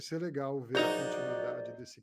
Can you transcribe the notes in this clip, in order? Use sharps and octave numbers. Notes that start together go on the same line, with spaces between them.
A#1 F#3 D#4 F#4 D5 D#5 A#5 G6